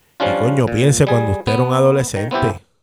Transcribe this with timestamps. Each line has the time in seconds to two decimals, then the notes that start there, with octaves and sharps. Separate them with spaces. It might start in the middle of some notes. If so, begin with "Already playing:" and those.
0.20 F3 G3 C#4 D4 F4
0.67 A#2
1.07 G3 G#4
1.47 B3
2.16 D#3
2.31 B3 C4 E4 G4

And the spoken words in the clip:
Y coño, piense cuando usted era un adolescente